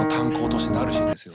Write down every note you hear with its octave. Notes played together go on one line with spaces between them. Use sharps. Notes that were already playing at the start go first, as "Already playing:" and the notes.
Already playing: D#3
D#4
A#1
G#2
D#4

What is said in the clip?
あ炭鉱としてナルシェですよ。